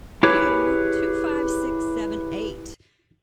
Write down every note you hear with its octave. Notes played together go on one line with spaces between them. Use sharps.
E4 G4 G#4 B4 C#5